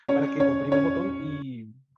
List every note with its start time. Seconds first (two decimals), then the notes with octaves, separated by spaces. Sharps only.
0.09 C#4 C#5
0.40 C#4 C#5
0.72 C#4 C#5